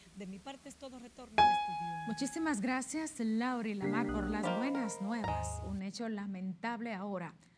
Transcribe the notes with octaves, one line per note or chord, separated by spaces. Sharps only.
G#5
C#3 A#3 D4 G4 B6 C7
B1 D#6 F#6
A#3 F4 G4 C5 D#5 F5 B5
A#4
D#2 G#2 G#3 A#5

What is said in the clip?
De mi parte es todo retorno al estudio. Muchísimas gracias, Laura y Lamar, por las buenas nuevas. Un hecho lamentable ahora.